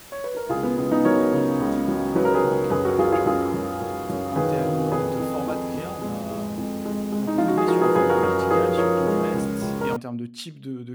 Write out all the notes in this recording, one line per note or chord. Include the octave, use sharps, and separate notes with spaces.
C#5
B4
A#4
C#2 F4 G#4
B3
C#2 B3
B3 D#4
F#3 A#4 C#5
C#3
C#2
F#3
F#3 B4
A#4
G#4 B4
C#2
F#2 G#4 B4
F#4 A#4
F#3 F4 G#4
F4 G#4
F#2 F4 G#4
F#2
F#2
F#2
D#3 G#4 B4
D#3
F2 G#4 B4
F2
F2
F2
G#3
G#3
F2
G#3
G#3
D#4
F3 F4
F#4
G#4
F3 F#4 A#4
G#4 B4
A#4
F#2 G#4 B4
F#4 A#4
F#2 F#4 A#4
A#4
F3 G#4 B4
F3 A#4 C#5
G#3
C#2
C#2
A#4